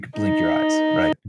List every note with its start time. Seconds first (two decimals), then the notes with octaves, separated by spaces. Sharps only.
0.18 D#4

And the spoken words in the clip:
could blink your eyes, right?